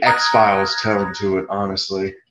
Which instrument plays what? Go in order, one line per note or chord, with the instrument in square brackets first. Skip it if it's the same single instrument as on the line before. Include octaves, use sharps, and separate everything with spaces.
[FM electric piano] A#5 D#6 F6 F#6 G#6 A#6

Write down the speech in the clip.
X Files tone to it, honestly.